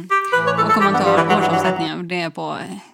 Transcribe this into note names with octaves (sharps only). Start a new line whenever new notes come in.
G4
A2 E3 B4
C#5
A4
A4
G2 E3 G4
B3
G3
E3
G2 E3 F#3
F#3
F#3
F#3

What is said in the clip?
Och om man tar årsomsättningen, det är på eh,